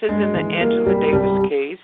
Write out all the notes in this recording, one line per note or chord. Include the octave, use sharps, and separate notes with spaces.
G2 G#3
E3
G3 A#3
C2 G3
C2 G3